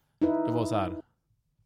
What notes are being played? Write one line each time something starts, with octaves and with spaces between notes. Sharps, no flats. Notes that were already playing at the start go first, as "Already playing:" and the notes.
D#4 E4 B4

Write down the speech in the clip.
det var så här